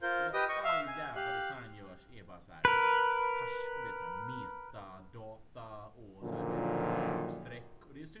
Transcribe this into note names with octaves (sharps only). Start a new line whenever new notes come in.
F4 A#4 C5 G6
G4 B4 D#5 G5 D#6
D#5 C#6
E5 F5
G#5
G4 F5 F#6
A#4 B4
F#2 A#2 D3 D#3 F3